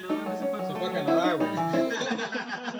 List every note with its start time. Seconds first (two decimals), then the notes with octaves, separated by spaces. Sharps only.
0.09 A3 D#4
0.26 F#3
0.42 C#4
0.59 F#3
0.75 A3
0.91 F#3
1.07 C4 E4
1.24 D#4
1.40 G3 D#4
1.57 E3
1.73 C4 E4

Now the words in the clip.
No, no se fue a Se fue a coger. Canadá, güey.